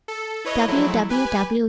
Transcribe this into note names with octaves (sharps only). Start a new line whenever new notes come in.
A4
E4 B4 C#5 D#5
F3 F#3 G#3 A3 E4
G4 B4 G#5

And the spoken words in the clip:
w w w.